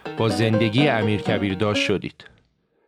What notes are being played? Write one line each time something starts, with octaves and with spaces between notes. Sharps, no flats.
D#3 A4
A4
G#3 B3 D#4 D5
C#5
D#3 C5
G#3 B3 D#4
D#3 A#4
F#3 A#3 C#4
D#3
C#4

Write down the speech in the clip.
با زندگی امیر کبیر داشت شدید.